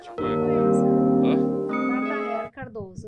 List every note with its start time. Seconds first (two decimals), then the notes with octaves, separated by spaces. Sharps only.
0.18 G1 D#2 D4 A#4
0.55 G3 C4 D4
1.69 A3 D#6 C#7
2.02 G#4 E5